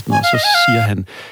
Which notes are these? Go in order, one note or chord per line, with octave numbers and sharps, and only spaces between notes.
G#5
F5
D#5
G#5
F5